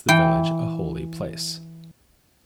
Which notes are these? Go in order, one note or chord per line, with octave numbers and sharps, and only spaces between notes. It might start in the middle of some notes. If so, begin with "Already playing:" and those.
E3 G5